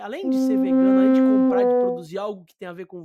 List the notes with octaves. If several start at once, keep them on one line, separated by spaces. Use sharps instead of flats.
C4
C4
B3